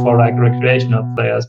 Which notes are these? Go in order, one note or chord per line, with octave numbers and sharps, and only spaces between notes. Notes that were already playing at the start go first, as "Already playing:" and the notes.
Already playing: B2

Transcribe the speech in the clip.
for like recreational players.